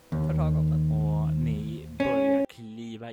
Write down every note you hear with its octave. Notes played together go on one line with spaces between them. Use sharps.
D#2
C#4